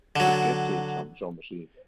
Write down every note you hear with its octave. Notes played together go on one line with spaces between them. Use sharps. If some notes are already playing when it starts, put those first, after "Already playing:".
D3 F#3